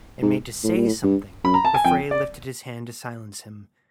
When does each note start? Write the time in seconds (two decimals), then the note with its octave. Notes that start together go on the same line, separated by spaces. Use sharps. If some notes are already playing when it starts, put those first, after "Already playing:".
0.23 G#2
0.64 A2
0.75 A#2
0.86 A2
1.04 G2
1.44 F#2 B5
1.54 A#5
1.65 A5
1.75 G#5
1.85 F2 G5
2.11 D5